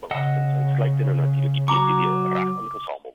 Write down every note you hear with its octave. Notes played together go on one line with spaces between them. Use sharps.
C#3 D#5 F#5 E6
F#3 A#5 C#6 D6